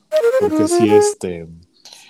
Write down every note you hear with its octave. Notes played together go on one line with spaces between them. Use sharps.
D#5
A#4
C5
G#4
D#4
F4
G#4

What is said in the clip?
Porque sí, este,